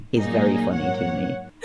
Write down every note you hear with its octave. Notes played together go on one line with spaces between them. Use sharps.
A#2 F#3 A#3 D#4 G#4
G#2 F#3 A#3 C#5 F#5